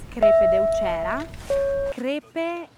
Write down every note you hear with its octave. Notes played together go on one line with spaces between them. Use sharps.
E5
C#5